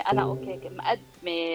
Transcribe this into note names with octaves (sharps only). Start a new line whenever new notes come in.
C3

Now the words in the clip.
أنا أوكي مقدمة